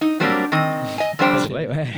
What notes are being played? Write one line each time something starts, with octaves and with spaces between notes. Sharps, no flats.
D#4
F#3 G3 A#3 C4 D4 G4
D#3 C4 D#5
D#5 G#5
F2 D3 G3 D4 C5 G5